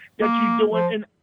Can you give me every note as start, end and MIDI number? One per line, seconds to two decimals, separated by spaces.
0.20 0.64 58
0.73 0.87 53